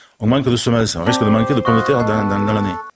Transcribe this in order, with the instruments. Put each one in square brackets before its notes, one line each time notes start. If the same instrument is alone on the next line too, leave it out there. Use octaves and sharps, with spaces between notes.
[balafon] C4 D5 A5 [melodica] G4 [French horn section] C5
[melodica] F4 F#4 D#5 [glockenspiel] C#6 F#6
[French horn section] B3 [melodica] A4 [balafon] D#5